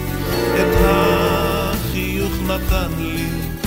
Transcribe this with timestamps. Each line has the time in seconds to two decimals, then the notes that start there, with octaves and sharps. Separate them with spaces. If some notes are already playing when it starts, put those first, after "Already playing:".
0.22 F3 D4 A4 A#4 A5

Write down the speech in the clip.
את החיוך נתן לי